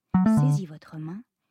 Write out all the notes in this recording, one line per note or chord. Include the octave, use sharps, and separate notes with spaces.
F#3
A3
D3